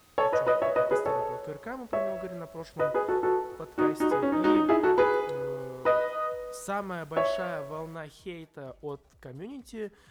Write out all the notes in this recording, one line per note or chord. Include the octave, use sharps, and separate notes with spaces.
A4 C#5
B4 D#5
B4 D#5
C#5 E5
B4 D#5
G#4 B4
A4 C#5
C#5 E5
B4 D#5
G#4 B4
F#4 A4
F#4 A4
D#4 F#4
D#4 F#4
G#4 B4
C#4
D#4
D#4 F#4
D#4
E4 G#4
F#4 A4
G#4 B4
B4 D#5
C#5 E5